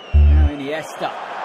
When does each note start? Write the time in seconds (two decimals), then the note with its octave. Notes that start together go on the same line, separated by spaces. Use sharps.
0.14 D2